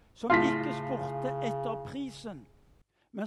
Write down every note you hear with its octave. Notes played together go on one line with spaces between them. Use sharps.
A2 C#3 F4 F5 C6 B6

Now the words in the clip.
som ikke spurte etter prisen, men